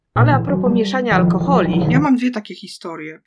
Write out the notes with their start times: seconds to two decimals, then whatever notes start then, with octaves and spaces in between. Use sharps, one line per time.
0.16 A#2
0.32 E3
0.49 F#3
0.66 G3
1.11 E3
1.16 F3
1.28 E3
1.41 F3
1.53 F#3
1.65 F3
1.73 E3
1.82 D#3
1.88 E3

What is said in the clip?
Ale a propos mieszania alkoholi. Ja mam dwie takie historie.